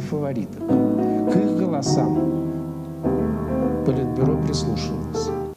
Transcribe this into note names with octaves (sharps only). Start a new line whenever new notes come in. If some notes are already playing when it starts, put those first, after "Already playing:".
Already playing: G1 G2 F#3
E4
A1 A2 F#3 B3 D#4
D#4 F#4
B3 D#4
E2 D#3 G3 D#4 F#4
C4 E4
E1 D#2 D#3 G3 B3 D#4
A3
A3
A3 C4
B3 D#4
D#4 F#4
E1 D#2 D#3 G3
A4
G4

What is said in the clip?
фавориток. К их голосам Политбюро прислушивалось.